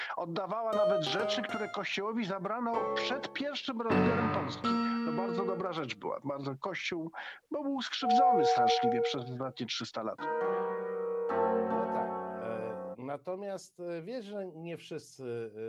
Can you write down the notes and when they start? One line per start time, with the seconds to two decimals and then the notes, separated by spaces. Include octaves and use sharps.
0.72 D#5
1.06 G4
1.19 G#3
1.49 F5
2.74 C#2 C#4 A4 B4 C5 G5 C#6
3.90 G1 G2 B2 F#3 A4 E7
4.64 A#3 A#4 E6
8.03 A#4 F#5
10.18 D#4 A#4 B4
10.41 F#3 G3
11.29 F#2 A3 C4 A4
11.70 A3 G#5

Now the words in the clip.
oddawała nawet rzeczy, które Kościołowi zabrano przed pierwszym rozbiorem Polski. To bardzo dobra rzecz była. Bardzo Kościół bo był skrzywdzony straszliwie przez ostatnie 300 lat. No tak. E, natomiast e, wiesz, że nie wszyscy